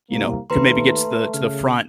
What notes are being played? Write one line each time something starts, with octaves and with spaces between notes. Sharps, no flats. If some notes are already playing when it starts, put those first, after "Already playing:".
C2 A#3
D#2 A3 B4 A#5 C6
C#3 F6